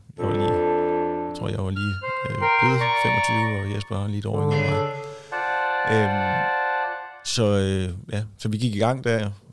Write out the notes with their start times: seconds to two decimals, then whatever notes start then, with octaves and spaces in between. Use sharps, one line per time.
0.18 F2 D4 A4
1.76 F6
2.03 C5
2.41 A#4 G5 C6
2.80 D5 A#5 C#6
4.29 D3
4.51 C#3 D4
4.69 A4
5.32 F4 C5 D5 F#5 A5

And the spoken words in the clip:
jeg var lige, jeg tror, jeg var lige øh, blevet 25, og Jesper var lige et år yngre end mig. Øh, så, øh, ja, så vi gik i gang der,